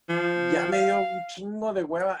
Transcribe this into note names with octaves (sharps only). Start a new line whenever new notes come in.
F3
F5